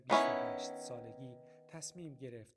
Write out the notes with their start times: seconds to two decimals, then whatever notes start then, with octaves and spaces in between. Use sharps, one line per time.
0.10 D#3 B3 C#4 E4